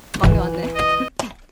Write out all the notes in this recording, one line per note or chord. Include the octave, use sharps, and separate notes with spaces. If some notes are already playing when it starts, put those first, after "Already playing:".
E3
D#5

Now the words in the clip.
막내 왔네.